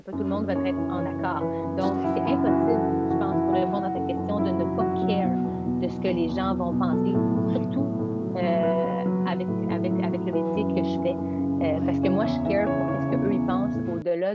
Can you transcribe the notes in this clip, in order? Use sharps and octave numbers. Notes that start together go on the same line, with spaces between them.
F#2
F#2
F#2 C#5
E3
E3 C#5
E3
E3 B4
F#2
F#2 F#4
E3 E4
F#2 E4
E3 F#4
F#2 A4
E3
E3 F#4
E3 E4
F#3 F#4
F#3
F#2 A4
F#2
F#3 E4
F#3
F#3 F#4
F#3
B2
E2
B2
B2
E2
E2
F#3
B2
F#3 A4
A2
A2
A2
A2
A2
F#3
F#3
F#3 B4
F#3
F#3
F#3
A2
A2
F#3
F#3
E3 B4
F#2
E3
F#2
F#2
C#3
F#2
C#3
E3 C#5
E2 E5
E3 E5
C#3 C#5
C#3 C#5
E2
E2
E2
A2